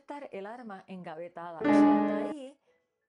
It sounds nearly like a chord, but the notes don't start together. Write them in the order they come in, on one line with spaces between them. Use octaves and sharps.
A3 D4 G#3